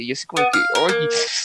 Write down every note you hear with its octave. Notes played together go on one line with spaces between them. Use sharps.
B3
F5
A#4
A#3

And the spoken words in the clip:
Y yo así como que, oye,